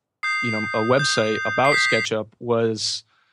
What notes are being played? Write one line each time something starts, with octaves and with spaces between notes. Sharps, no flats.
D#6 G6 C7
D#6 G6
C7
D#6 G6 B6